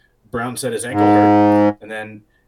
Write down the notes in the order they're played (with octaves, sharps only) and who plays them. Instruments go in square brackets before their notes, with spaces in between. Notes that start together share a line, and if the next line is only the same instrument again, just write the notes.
[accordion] G#2